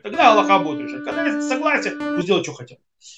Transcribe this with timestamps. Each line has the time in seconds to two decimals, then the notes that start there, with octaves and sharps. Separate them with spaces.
0.14 E4
0.21 D4
1.12 D4
2.00 D4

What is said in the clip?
Тогда Аллаха будет решать. Когда есть согласие, пусть делают, что хотят.